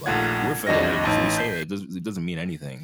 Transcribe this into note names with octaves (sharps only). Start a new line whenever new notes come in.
A#1 D#2 A3 F4 F#5 G#6
C2 F2 D4 F#4 D#5 A#6
A1 D#4 A5 C6
G6 B6 C7